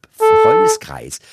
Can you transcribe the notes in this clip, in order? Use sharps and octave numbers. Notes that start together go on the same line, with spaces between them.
A4